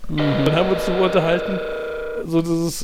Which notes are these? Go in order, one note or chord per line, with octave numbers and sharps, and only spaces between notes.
G4 A#4 B4 D#5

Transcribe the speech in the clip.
Mhm. Dann haben wir uns darüber unterhalten, so dieses,